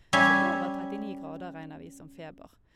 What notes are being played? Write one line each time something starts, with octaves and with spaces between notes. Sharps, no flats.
G3 C#4 E5 G#5